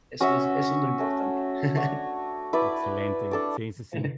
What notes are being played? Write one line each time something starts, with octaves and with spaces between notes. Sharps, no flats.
C#4 F#4 C#5 E5
A3 C#4 F#4
A3 D4 F#4 C#5
E4 B4 D5
D4 A4 D5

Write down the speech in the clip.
Eso es, eso es lo importante. Excelente. Sí, sí, sí,